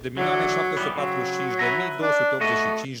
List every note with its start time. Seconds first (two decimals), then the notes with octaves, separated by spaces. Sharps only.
0.17 D3 E3 F#3
0.77 E3 G3 B3
0.96 C#3 F#3 C4
1.59 B4 E5 A#5
2.00 D4
2.40 A3 B3 F#4 D#5